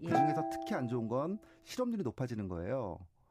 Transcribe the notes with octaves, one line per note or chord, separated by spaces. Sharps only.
E4 G5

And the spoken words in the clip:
그 예. 중에서 특히 안 좋은 건 실업률이 높아지는 거예요.